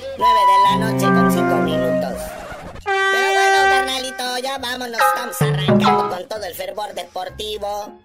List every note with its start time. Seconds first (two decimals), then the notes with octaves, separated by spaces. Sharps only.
0.21 B5
0.65 C3 F#3
1.01 G4
1.35 F4
1.70 D#5
2.88 G4
4.98 C5 G#5 D#6 E6 G6 A#6
5.41 D3
5.68 B2 G3 G#3
5.84 G#4 F#5 G#5 B5 D#6 E6